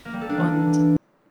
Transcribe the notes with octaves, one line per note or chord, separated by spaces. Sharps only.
A#3
G3
A4
D4
E3